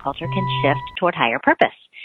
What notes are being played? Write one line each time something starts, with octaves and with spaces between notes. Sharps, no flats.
C3 B5